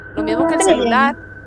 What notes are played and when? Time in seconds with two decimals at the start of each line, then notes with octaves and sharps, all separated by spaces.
0.18 D#4
0.29 E4
0.39 E4
0.50 E4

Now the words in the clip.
Lo mismo que el Sí. celular.